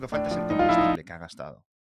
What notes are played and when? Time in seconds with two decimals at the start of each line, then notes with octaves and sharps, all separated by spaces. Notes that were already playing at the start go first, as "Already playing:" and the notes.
0.12 A2 D4
0.31 F3
0.50 A2 D#4
0.59 F4
0.69 F3 E4
0.78 D#4